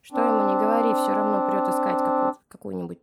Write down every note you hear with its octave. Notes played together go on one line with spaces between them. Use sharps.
C4 D4